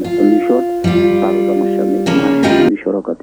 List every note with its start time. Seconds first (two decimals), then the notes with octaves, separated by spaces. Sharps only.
0.04 F4
0.84 G3 F4
2.06 C#3 A#3 C#4
2.43 D#3 G3 D#4 F4 G4 A#4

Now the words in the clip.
ezt a műsort, párhuzamosan még más műsorokat